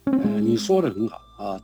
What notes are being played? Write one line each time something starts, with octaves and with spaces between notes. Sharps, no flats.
C#4
C4
C#4
G#3